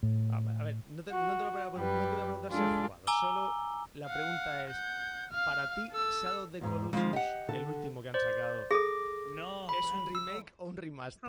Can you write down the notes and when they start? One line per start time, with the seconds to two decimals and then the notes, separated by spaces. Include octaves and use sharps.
0.03 A2
1.10 F#4
1.74 F#2 G3 B4
2.49 G#3 D4 F4 G#4 A4
3.07 G#5 A#5 D6 E6 G7
4.06 F5 F#5
4.68 F#5 G6
5.31 F5 F6
5.92 A4 E6
6.61 E2 G#2
6.93 F2 F3 G#3
7.13 G4 D#5 F#5
7.49 D3 A4
8.14 C5 D5
8.71 G#4 A4 D6 A#6
9.69 B5
10.15 E6